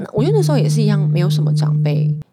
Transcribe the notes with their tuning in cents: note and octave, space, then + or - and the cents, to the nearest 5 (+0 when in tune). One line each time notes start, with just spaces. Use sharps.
D3 +45